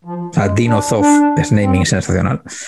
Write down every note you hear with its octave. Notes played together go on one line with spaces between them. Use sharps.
F3
G#3
D4
D4
C4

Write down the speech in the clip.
O sea, Dino Zoff es naming sensacional.